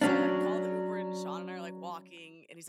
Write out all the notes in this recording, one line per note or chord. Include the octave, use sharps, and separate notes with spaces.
F#3 C#4 D4